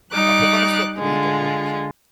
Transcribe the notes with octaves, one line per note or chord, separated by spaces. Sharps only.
G3 D#4 D6 F#6
D3 G#3 F4